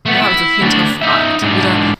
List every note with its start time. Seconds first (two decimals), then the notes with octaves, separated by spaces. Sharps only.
0.06 A3 B3
0.22 E4
0.61 D2 D4
1.02 D#4 E5
1.42 G#2 D3